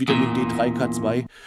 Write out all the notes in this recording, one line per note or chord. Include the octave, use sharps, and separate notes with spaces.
E2 A#2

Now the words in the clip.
Vitamin D3, K2